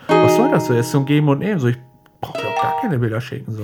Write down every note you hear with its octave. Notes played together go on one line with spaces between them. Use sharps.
E3 D#4 F#4 G#4
A#4 E5
G5 D6